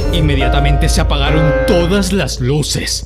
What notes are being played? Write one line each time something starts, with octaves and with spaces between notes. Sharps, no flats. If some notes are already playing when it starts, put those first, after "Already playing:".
D4
D#4 F5
C#3 C4 D4 C5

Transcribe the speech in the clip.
Inmediatamente se apagaron todas las luces.